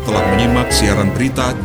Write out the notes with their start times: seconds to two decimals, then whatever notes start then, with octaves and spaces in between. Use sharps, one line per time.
0.11 A2 A#3 B3 D#4 E5
0.69 F#2 G#4 G#5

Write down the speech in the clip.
telah menyimak siaran berita